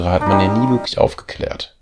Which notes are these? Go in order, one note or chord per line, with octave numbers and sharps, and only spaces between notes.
D4
D#4
G3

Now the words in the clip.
hat man ja nie wirklich aufgeklärt.